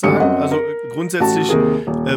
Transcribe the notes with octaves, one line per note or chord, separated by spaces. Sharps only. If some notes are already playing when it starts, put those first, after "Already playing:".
G#1 D2 G3 C#7
F#2 C4 D#5 F#5
A#4
A1 F#4 A5
D#2 C3 G#4 A#4
D#1